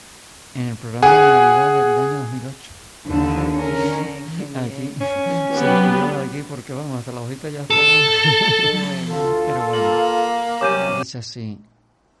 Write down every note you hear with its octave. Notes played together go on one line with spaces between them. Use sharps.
G#4 F#5 G#5
D#2 D3
C#4 A#4
C#4
F#3 B3 G4
A4
D2 F4 A4
A#3 F#7
C2 C3 F#3 C#4 D6 G6 D#7